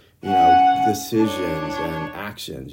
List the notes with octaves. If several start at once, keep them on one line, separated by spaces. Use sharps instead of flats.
C#4 F#5
D4 C#5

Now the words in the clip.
you know, decisions and actions.